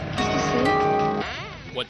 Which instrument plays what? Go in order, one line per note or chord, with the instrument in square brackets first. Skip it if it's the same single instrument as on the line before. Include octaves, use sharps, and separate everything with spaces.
[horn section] F#2 D#3 G#3 [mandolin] F#4
[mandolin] G4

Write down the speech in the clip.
What